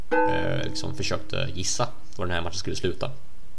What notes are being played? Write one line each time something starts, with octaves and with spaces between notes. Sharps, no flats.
D#4 B4 G#5 A5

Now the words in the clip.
eh, liksom försökte gissa var den här matchen skulle sluta.